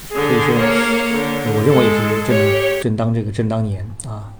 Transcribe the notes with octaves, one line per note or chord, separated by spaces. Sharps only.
D3 G#4
A#3 C#5
D3
G#3 A4
G4 C#5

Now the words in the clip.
可以说，呃，我认为也是正正当这个正当年啊。